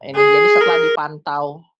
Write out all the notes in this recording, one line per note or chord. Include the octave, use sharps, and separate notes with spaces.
G#4
A#4